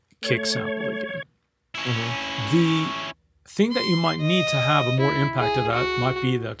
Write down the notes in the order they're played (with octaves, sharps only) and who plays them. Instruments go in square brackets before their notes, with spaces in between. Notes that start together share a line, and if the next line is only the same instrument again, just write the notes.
[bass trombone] A3 [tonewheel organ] C#5
[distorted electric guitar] C#4 E4
[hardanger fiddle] C6
D#5
E4
G#4
F#4